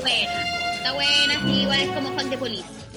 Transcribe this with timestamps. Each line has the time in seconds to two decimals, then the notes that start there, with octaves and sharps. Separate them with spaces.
0.23 F5
1.06 F#6
1.42 C2
1.77 F#4